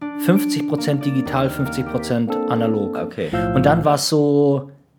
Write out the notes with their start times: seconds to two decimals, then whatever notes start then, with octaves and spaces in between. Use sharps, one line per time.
0.01 D4
0.36 D7
0.78 A#3
1.01 D5
1.25 D#2
1.44 F6
1.65 A#3
1.86 G4
1.99 B6
2.27 A#3 C4 D4 A4
3.32 B1 A2 F3 F5 E6 G6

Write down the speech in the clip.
50% digital, 50% analog. Okay. Und dann war es so,